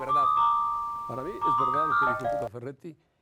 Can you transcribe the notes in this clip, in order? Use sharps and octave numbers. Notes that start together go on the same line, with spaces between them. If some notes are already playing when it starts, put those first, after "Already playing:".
Already playing: A5 C6
D6
D#6
A#5 D6
A#5 D6
C6 D#6
D#6 G6
D6 F6
A5
D#5 G5
D5 F5